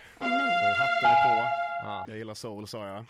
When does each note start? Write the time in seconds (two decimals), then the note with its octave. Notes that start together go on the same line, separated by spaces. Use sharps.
0.21 F5
1.05 G#5